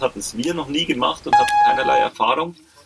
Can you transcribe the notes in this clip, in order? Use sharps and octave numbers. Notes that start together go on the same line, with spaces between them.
G#5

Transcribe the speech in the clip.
hatten es wir noch nie gemacht und hatten keinerlei Erfahrung.